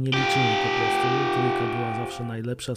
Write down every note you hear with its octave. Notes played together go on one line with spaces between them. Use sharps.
F4 G4